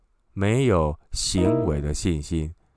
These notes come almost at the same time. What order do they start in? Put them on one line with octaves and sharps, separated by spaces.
D#4 A#3 E4